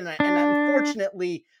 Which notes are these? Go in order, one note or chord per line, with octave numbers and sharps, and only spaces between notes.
D4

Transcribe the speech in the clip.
And, and unfortunately,